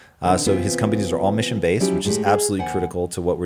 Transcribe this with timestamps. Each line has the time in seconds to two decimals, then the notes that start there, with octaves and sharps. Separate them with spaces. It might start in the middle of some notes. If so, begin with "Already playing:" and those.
0.24 B2 D3 D#3 C4
0.46 C3 E3 B3 C4 F4
1.80 F3 F#3 C#4 D#4 E4 G4
2.05 A2 G#3 E4 G4 C#5
2.26 G#4
2.59 D#2 C5 F#5 G#5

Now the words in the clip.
Uh, so his companies are all mission based, which is absolutely critical to what we're